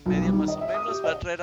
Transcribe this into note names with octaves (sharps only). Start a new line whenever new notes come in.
B1
G3
D#3
D#5
E5
D#6
G4
D#5